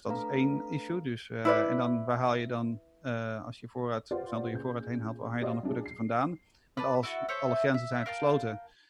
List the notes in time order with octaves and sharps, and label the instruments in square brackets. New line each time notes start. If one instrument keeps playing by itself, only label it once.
[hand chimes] A3 D4 A4 B4 F5 A#5
[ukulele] E4 B4 D5
[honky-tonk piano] F4 G4 B4 C5 D5 F#5
A#2 C#3 G6
F#4 G4 C5 D5 D#5 F5
F#3 C#4 D4 E4 G#4
C7
[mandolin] B4 D5 A5
E4 F#4 A4
A4 C5 C#5 E5
E5
A#4 F5 G5 A5